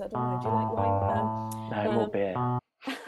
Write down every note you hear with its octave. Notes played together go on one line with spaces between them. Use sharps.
B2
A2
G2
G2
A2
B2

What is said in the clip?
I don't know. Do you like wine? Um, no, more um, beer.